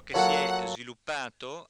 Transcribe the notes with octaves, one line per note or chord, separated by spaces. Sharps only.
F#3 A#3 F4 A4 C#5 F#5